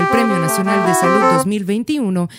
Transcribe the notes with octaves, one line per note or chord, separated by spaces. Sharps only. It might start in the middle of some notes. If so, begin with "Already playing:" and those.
Already playing: G4
C4
C4
A3
A3 G4
E4 F#4
C4 G4
C4 A4